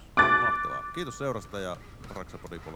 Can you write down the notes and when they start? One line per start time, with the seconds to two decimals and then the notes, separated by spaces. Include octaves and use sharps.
0.17 D6 F#6 A6